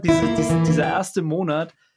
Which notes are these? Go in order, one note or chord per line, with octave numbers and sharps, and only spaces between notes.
E4
A#3
A#3
E3
A#3
G5